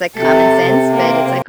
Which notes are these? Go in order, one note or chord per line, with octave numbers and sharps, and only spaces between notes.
C3 A4
C3
A#3 C4